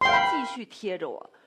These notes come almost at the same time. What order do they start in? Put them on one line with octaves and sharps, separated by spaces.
C6 G5 F5 B5